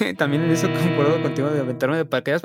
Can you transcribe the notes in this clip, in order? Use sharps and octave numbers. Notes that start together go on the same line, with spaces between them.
B2 D#3 E4